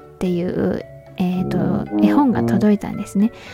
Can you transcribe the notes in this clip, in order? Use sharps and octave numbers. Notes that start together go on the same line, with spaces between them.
C#2
G#2
A#2